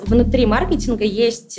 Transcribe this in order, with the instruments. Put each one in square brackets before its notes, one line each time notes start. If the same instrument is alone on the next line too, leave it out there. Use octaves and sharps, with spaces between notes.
[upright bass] D#1 G#3